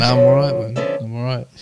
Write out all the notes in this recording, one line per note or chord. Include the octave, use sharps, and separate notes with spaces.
F#2 D3 F3 F#3
D3 F3 B3 C#4 D5 E5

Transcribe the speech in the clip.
nah, I'm alright, man. I'm alright.